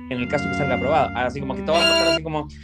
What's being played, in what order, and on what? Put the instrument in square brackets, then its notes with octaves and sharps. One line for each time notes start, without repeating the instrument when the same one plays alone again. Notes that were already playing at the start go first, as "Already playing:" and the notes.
[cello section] F#2 F5
G3
[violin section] E4 F6